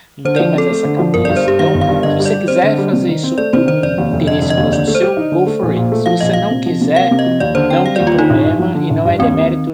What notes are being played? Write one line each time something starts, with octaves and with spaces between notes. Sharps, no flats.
D3 C5
F3 D5
C4 A4
A3
D3
F3
G1 A#4
G2 D5
C5
G3 G4
D#3 F5
G1
F5
G2
D3 D#5
G3
D5
G4
C4 C5
D3
G3
C3
D#3
C4
A3 D5
C3 C5
D#3 C5
F1 D5
D#2
F1
D3 D#5
F1
D#5
D#2
D3 D5
A3
C5
G4
D#4
D3
A3
A#1
A#2
A3
F3 F5
A#1 D#5
A#2 F5
C3
F3
C3
A#3 F5
C3
D#5
F3
D#2 D5
D3 C5
C4 G5
G3 F5
D#2 D5
F4
D3 D#4
A1
G2
F3
D3
A1
G2
D#2 C4
D#3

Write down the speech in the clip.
não tem mais essa cabeça. Então, se você quiser fazer isso por um interesse gosto seu, go for it. Se você não quiser, não tem problema e não é demérito